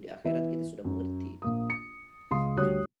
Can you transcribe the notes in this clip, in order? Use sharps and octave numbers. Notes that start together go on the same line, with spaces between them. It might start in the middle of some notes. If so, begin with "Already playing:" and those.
E3 B3 E5
F#2
A#1 A#3 D#6
C#7
C#2 G#3 F5 C6 D#6 C7
D2 G3 F#4 C#5 D#6 F#6